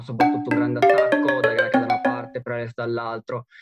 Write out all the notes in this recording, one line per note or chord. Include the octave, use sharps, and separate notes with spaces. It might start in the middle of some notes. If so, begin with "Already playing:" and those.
D4 F#5
D4
G4 F5
D5
D#5
D4 C#5
C#5
A4 C#5
C5
C4 C#5
F#5
C4 C#5